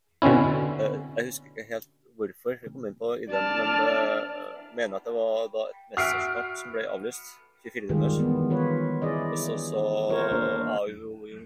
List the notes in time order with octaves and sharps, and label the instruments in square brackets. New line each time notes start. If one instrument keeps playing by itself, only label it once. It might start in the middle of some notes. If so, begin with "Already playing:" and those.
[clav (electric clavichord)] B2 D3 C4 C#4 E4
[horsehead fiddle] D4 D5 [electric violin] A5 F6
[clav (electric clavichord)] F#4 E5 [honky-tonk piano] F6 C7 D7
[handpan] D#3 G3 G#3 F4 G4 G#4
E3 B3
F4 B4 C#5
E4 G#4 D5 D#5
F4 A#4 C5 C#5
A#3 D4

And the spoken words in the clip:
uh, Jeg husker ikke helt hvorfor jeg kom inn på ideen, men det, eh, jeg mener at det var da et mesterskap som ble avlyst. 24 timers. Og så sa jeg og